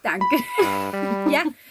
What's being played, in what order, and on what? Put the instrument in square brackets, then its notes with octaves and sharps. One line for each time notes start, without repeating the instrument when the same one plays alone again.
[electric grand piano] B5
[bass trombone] G2
G3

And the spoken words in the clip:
Danke. ja,